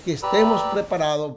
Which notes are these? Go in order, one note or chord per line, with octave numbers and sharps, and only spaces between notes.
G4 B4 D5 A#5 B5 E6